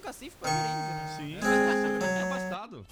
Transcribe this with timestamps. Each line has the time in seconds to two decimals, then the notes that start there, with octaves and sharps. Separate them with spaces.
0.44 D#3 C#6
1.42 G#3 C4
2.01 F#3